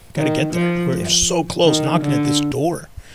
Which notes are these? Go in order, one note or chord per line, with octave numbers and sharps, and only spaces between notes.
D#3
F3
D#3
D3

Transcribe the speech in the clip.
got to get there we're Yeah. so close knocking at this door